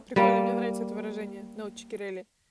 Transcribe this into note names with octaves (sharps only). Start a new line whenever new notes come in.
G3 A#3